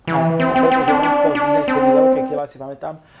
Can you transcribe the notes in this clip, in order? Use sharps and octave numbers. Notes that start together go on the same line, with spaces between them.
E3
C4
C4
C4
D4
D4
D4
C4